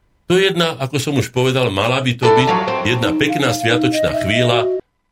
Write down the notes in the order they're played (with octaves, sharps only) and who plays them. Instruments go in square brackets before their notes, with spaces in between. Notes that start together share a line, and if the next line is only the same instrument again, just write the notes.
[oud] D4 E4 A4
F3 F#3 F5
C4
[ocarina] D#4
F5
D#4
D#5
E5
D#5
F#4